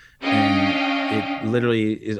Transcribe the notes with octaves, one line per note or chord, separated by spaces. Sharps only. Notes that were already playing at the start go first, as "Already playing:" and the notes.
C#4 D4 D#5 F5 G5